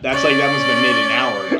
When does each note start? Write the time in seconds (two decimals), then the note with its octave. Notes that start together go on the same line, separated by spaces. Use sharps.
0.12 C#4 D5